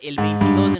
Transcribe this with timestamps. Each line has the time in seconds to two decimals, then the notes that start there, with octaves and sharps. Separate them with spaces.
0.18 G#2
0.41 G2